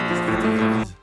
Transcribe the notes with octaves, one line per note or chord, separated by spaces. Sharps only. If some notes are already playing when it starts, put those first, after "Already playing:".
Already playing: A#1
F3
A2
A3
A2